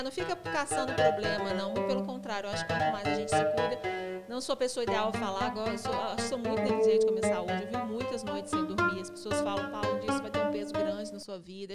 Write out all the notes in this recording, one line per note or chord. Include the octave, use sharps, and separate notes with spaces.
E3
E3
D#3
E3
D#3
E3
G3
F#3
G3
E3
E3
D#3
D3
D#3
E3
F#3
G3
A#3
B3
A#3
C4
B3
A#3
A3
G#3
A3
G#3
F#3
B3
C4
D4
D#4
F4
D4
C#4
C4
C#4
D4
D#4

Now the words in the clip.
Não fica caçando problema, não. Muito pelo contrário, eu acho que quanto mais a gente se cuida. Não sou a pessoa ideal a falar, agora, sou, acho que sou muito negligente com a minha saúde. Eu viro muitas noites sem dormir. As pessoas falam, Paulo, um dia isso vai ter um peso grande na sua vida.